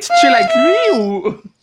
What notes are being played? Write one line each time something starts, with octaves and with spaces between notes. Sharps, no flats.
F5
E5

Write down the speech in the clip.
Tu chill avec lui ou?